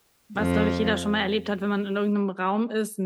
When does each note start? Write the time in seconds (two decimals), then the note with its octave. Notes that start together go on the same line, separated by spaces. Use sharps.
0.37 F2 F3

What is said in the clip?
was, glaube ich, jeder schon mal erlebt hat, wenn man in irgendeinem Raum ist, in